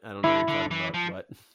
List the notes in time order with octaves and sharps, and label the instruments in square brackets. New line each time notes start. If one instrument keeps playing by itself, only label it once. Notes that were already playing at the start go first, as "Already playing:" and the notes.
[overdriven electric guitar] D3 [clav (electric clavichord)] E4
[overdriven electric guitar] D3
E3
F3